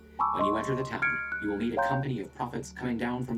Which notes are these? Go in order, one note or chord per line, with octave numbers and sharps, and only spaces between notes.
G#5 A5 B5 C#6 D6 E6
D#5 C6 C#6
F6 G#6 C#7 D7
F#6
C#5 F5 G5 A#5 C6 G6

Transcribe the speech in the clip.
When you enter the town, you will meet a company of prophets coming down from